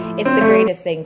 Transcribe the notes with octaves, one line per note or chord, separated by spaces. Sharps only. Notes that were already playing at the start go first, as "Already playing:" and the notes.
Already playing: A2 F3
C4
A3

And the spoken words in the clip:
it's the greatest thing.